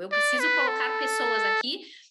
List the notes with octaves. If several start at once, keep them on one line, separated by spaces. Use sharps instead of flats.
D5
B4
A4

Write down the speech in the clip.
Eu preciso colocar pessoas aqui